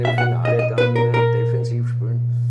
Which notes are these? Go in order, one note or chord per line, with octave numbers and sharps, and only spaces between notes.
E5
F#5
D#5
D#5
B4
A#4
A#4